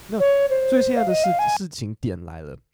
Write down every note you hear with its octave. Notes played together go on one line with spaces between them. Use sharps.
C#5
C5
F5
D#5
F5
G#5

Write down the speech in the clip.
那所以现在的事事情点来了，